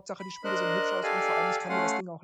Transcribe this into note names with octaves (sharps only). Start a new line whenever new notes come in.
B5
D4 A#4 C5 D#5 F#6
G4 A4 D5 F5 G#5
A3 C#4 F5 F#5 C6